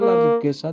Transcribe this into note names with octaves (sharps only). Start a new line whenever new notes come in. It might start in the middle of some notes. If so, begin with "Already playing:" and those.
Already playing: A#3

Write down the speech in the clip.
la riqueza